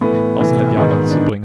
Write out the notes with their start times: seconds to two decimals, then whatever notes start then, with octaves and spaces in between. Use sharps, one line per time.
0.01 A2 E3 B3
0.39 A2 E3
0.77 G#2 D#3 B3
1.11 D4